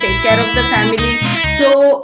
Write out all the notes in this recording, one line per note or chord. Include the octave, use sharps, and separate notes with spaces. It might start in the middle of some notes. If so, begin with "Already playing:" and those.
Already playing: E4
A#1
A2 F3 G#3
C#2
B2 G#3 C4
C#2 D#4
B2 G#3 C4 F4
E4
C#2 D#4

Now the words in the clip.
take care of the family. So